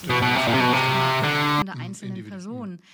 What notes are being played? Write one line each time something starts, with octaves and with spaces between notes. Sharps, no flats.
B2
B2
C3
A#2
C3
B2
C3
D3